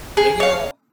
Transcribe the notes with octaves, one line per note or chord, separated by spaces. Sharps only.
G#4
C#5 F5